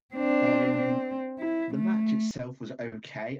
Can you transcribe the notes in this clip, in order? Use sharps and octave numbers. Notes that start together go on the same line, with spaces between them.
C4 D4
C4
E4
A3